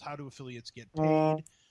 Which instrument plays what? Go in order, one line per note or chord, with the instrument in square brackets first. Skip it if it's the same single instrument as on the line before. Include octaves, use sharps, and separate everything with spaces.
[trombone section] D#3